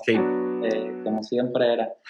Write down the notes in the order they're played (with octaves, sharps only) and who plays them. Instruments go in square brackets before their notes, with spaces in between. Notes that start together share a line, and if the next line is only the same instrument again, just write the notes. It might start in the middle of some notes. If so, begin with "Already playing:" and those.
[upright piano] F#3 B3 D4 F#4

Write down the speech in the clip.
Sí. Eh, como siempre era.